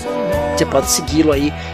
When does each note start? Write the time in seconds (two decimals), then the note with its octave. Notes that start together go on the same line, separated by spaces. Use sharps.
0.06 D4 B4
0.29 D4 D5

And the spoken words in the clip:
Você pode segui-lo aí